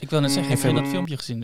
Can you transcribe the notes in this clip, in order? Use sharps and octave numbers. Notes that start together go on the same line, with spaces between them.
C#3
C#3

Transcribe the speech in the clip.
Ik wil net zeggen, heb je dat filmpje gezien?